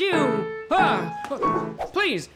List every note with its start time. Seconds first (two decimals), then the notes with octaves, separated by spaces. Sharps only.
0.12 C#3 E3 A3 A4
0.78 C#3 E3 A3 G#5
1.43 C#3 E3 A3 C#6